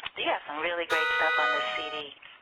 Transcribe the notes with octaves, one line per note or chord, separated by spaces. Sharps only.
A#4 B4 D#6
D#5 F#5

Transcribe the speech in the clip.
you got some really great stuff on this CD,